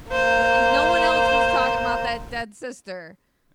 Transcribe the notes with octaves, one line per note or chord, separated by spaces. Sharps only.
A#3 C5